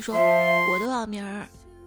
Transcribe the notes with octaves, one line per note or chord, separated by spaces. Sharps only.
F3 E5 C6